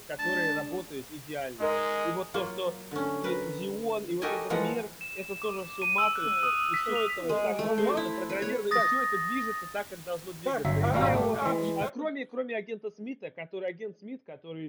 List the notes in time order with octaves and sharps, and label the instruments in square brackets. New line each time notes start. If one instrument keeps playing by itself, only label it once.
[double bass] G#3 D4 [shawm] A5
[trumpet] G#3 [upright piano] D#4 A#4
[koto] F#3 A#3 F4
D3 C#4
A#4 B4
F#4 G4 A4 A#4 D#5 G#5
E3 F3 G#3 B3 A#4 F#5
[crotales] E7
D6
D#7
E6
F#6
D#6
B6
F7
[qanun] G#3
A3
C5
E4
B4
C#5
[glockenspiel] D#6 A6 A#6
[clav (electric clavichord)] G1 F#3 E5
G#1 A#2 G3 A#3 F#4 F5
A3 G4
E3 G#3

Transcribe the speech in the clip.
которая работает идеально. И вот то, что Инзион и вот этот мир, это тоже все матрица, и все это вот так вот Маш... запрограммировано, так. и все это движется так, как должно двигаться. Так, и а, Нео, а, а, а кроме, кроме агента Смита, который агент Смит, который,